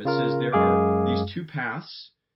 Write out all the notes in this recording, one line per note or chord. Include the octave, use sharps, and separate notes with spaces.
C#3 F4 A#4
F#2 G#3 G#4 F5 D6